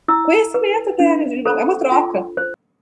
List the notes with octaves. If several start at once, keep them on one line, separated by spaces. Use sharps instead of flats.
E4 E6
B4
D4
A4 C5
F4
C5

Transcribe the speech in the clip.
conhecimento até, né? é uma troca.